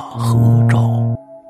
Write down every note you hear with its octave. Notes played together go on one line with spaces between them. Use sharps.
A#2